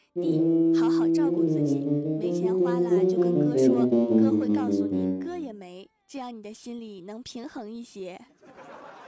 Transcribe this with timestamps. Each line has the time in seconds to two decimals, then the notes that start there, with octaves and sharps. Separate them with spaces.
0.16 F3
0.24 E3
0.31 D#3
0.40 E3
1.26 F3
1.37 E3
1.47 D#3
1.57 D3
1.66 C#3
1.85 D3
2.04 D#3
2.22 F3
2.42 F#3
2.60 F3
2.79 F3
2.90 F3
2.97 F#3
3.17 F3
3.35 D3
3.54 C3
3.67 A#2
3.73 B2
3.91 A#2
4.10 A2
4.29 G#2
4.48 G#2
4.67 G2
4.91 F#2